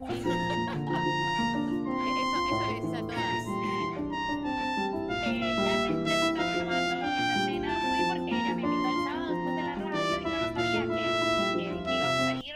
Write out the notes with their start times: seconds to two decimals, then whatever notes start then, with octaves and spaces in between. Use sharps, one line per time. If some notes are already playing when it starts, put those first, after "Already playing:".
Already playing: C4
0.09 A#2
0.26 F3 A#5
0.42 A#2
0.57 A#3
0.74 D3
0.89 F3 A#5
1.06 F3
1.22 F4
1.38 A#3
1.55 D4
1.71 F4
1.87 C4 C6
2.03 C4
2.19 C4
2.35 F4
2.51 A2
2.68 A3
2.83 E3
3.00 A3
3.16 A#2 A#5
3.32 A#2
3.48 G3 C6
3.64 G3
3.80 E3
3.96 D4
4.12 D4 A#5
4.29 D4
4.45 C4 A5
4.61 C4
4.77 G3
4.93 E4
5.09 A#2 F5
5.26 A#3
5.41 A#2 E5
5.58 G3
5.74 A#3
5.89 E3
6.05 E3 E5
6.22 E4
6.38 F3 F5
6.54 F3
6.70 C4 F5
6.86 C4
7.03 D4 G5
7.19 A#2
7.35 G3
7.51 F4
7.67 E4 A5
7.83 C4
7.99 F3
8.15 C4
8.31 A#3 A#5
8.48 F3
8.63 D4 C6
8.80 D4
8.96 F4
9.12 C4
9.28 F3 A#5
9.44 C4
9.60 F4
9.77 G3
9.93 E3 D5
10.09 F4
10.25 E4 E5
10.41 A#2
10.57 A#2 F5
10.73 A3
10.89 E4 E5
11.06 A#2
11.21 E4
11.38 G3
11.54 F3
11.71 F4
11.87 C4 E5
12.02 C3
12.19 C4